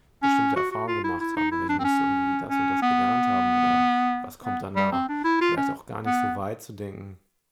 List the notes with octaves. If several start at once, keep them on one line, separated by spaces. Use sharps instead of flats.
C#4
F#4
F#4
F4
E4
E4
D#4
E4
D4
C4
C#4
C#4
B3
B3
G3
C4
D4
E4
F4
C#4
B3